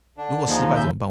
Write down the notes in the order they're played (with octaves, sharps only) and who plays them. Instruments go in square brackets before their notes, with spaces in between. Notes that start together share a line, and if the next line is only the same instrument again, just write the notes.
[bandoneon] D3 D4
[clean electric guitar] D#2 [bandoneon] F3 G#3 D#4
[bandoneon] C#3 E5 G6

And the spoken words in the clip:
如果失败怎么办？